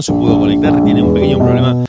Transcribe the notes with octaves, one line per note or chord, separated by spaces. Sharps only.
A#1
A#1
A#1
A#1
G#2
E2
G3
B2
B2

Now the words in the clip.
se pudo conectar, tiene un pequeño problema